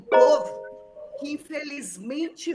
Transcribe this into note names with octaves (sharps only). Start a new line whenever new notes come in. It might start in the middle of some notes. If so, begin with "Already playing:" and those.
G#4 C5 D#5 A#5